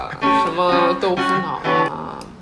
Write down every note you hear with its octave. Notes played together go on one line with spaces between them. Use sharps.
A3 C#4 G4
G3 C#4 F#4
G3 C#4 F#4
E3 B3 D4 G4 C#5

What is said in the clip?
什么豆腐脑啊，